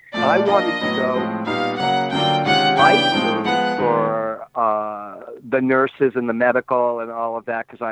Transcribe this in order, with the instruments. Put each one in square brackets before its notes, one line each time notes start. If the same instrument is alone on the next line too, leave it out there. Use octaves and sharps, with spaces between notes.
[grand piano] A#2 F3 A3 [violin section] D5
[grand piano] F3 A#3 D4 F4 [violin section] D#5
[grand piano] A2 F#3 B3
A2 F3 G#3 C4
[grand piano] A#2 G3 B3 D#4 [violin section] F5
[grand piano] C#3 F#3 A#3 [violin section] F#5
[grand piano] D3 F#3 A#3 D4 F4 [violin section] G5
[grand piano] C3 D#3 G#3 C#4 F4 [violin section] F#5
[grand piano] C#3 E3 G3 B3 D4 [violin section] G5
[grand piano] A2 F3 G#3 C4 D#4
[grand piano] F3 G#3 B3 [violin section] F#5
[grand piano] D#3 G#3 B3